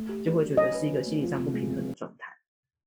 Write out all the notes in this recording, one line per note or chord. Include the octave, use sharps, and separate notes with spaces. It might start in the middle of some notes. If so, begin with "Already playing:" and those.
Already playing: A3
G4
D4
F#3
C#4 D#5
B4
F#4
A3
F3
C3
G#3
C3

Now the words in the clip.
就会觉得是一个心理上不平衡的状态。